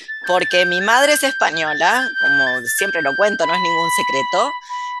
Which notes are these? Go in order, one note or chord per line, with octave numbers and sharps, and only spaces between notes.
A6
G6
A6
G6
A6
G6
G6
A6
G6
A6
G6
G6
A6
A6
G6
B5
B5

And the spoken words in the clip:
porque mi madre es española, como siempre lo cuento, no es ningún secreto,